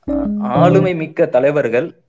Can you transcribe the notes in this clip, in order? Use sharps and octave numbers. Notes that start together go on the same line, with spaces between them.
G#1 C#4 D#4 D5
G#3
C3 E3 D4 C5 D5